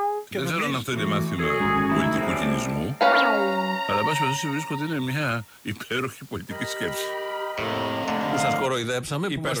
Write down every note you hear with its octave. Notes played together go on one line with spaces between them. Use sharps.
A2 E3 F#4
F#4 G#4 A4
G#1 D3 G#3 C#4 A#5
G2 D#3 A3 E4
A2 D#3 C4 G#4
G3 C4 C#4 D5
C#4 B4 F5 A#5
G4 A#4 D#5 B5
F2 C3 A#3 D#5
F5